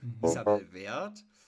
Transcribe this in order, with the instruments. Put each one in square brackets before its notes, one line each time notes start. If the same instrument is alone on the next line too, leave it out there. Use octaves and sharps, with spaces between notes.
[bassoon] E2
G#2